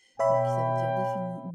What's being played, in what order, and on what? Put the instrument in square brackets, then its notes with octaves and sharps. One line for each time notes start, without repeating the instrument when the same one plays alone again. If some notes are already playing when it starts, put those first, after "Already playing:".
[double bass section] B2 [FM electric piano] C#5 E5 B5 [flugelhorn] G5